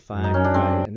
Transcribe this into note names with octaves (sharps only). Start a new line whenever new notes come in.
F#2
D#4
C#4
D4
C4